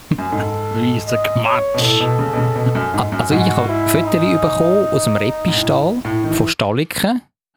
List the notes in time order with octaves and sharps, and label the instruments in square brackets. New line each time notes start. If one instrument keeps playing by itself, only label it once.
[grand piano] F#2
[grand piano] G#2 [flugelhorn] A4
[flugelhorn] D#5
C#5
[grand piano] B2
[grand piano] A2 [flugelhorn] A4
[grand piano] B2
C#3
B2
C#3
B2
F#2
G#2
F#2
[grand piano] G#2 [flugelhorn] F#4
[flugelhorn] E4
D#4
[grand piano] G#2
A2
A2
D#3
E3